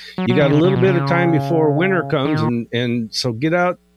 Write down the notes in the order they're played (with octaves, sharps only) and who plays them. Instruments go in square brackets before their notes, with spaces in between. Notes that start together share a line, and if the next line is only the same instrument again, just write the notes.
[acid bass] F#3
F#3
D#3
C#3
C#3
B2
C#3
D#3